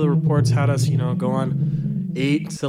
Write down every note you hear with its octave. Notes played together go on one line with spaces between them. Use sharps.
E3
D#3
C#3
A#2
B2
B2
C#3
D#3
E3
F#3
G#3
E3
C#3
D#3
E3
G#3
F#3
E3
D#3
G#3